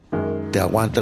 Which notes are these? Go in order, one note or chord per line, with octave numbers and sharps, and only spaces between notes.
F#2 D#3 G#3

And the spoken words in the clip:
te aguanta